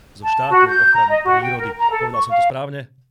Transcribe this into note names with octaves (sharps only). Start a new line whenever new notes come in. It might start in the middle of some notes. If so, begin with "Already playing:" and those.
A5
F#4
G6
A#5
D#5
F#4
G5
A#4
A#5
A4
C#6
F5